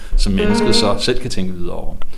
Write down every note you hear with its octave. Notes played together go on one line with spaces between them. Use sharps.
G#3
A#3
G#3
A#3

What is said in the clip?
som mennesket så selv kan tænke videre over.